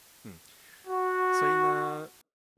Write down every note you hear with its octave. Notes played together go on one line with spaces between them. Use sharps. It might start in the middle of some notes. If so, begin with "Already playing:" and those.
F#4